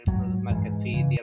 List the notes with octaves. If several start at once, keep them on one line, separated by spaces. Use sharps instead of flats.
G#2 F#3
G#2 E3
C#3 E3